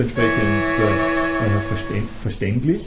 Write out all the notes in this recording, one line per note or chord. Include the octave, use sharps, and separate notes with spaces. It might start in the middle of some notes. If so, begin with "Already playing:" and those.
E3 C#5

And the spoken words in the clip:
entsprechend äh, verständlich